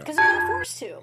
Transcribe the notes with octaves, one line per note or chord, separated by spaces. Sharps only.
F2